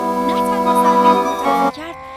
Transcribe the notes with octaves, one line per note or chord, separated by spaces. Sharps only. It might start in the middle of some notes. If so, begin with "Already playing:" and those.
Already playing: G3 B3 E4
D#6
D6
D#6
D6
F#3 A#3 C#4 C#6